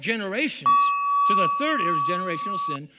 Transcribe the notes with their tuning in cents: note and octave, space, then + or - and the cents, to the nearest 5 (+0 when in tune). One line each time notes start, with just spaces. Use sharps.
C#6 +45